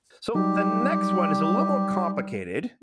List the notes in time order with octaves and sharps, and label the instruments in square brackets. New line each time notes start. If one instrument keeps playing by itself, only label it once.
[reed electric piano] F#3 D#4 [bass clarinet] G3 [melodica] G4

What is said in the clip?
So the next one is a little more complicated.